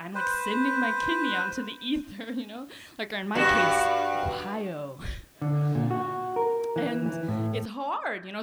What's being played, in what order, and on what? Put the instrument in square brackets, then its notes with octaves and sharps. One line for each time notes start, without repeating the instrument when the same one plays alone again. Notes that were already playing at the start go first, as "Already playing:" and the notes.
[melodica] B4 C5
[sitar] G2 F#4
[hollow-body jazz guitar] D3
A#2
F#4
A#4
E3
E3
A2